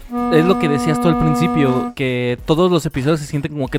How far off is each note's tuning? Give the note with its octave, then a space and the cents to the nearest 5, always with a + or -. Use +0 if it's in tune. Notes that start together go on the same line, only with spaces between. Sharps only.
B3 -30